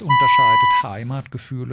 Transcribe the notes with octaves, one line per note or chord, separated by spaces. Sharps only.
B5